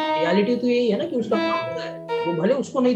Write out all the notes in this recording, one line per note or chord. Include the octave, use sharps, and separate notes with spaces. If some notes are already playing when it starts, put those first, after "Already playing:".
Already playing: D#4
E4
A#4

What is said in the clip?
रियलिटी तो यही है ना कि उसका काम हो रहा है। वो भले उसको नहीं